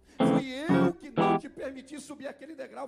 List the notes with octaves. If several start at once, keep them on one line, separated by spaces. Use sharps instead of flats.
F2 C#3 E3 A3 C4
F#2 C#3 F3
E3 G#3 B3 D#4 G4